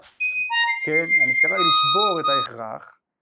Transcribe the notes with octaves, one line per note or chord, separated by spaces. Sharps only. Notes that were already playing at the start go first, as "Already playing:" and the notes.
D#7
A#5
C7
D#6
D#6